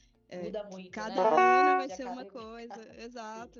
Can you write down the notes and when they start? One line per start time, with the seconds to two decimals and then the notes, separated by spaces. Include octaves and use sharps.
1.18 F#3
1.24 A3
1.31 D#3
1.37 F#4